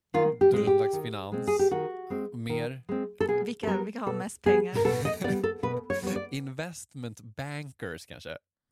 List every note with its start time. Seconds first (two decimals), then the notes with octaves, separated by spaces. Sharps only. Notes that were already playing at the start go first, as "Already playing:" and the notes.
0.14 D#3 F4
0.41 G4
0.53 G#3 C4
0.67 G4
0.93 D#3
1.32 G#3 C4
1.47 G#4
1.59 G4
1.71 D#3 F#4
2.10 G#3 C4
2.49 D#3
2.89 G#3 C4
3.20 A4
3.28 B2 G#4
3.63 A4
3.67 G3 B3 A#4
4.06 B2 A4
4.46 G3 B3 G#4
4.75 A#4
4.85 B2 A4
5.05 D#5
5.24 B3 D5
5.27 G3
5.43 A4
5.63 B2 B4
5.90 C#5
6.02 G3 B3 C#5
6.16 D5